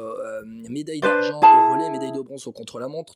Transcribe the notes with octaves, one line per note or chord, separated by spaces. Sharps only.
D4 B4 C5 D5
E4 G#4 A5 B5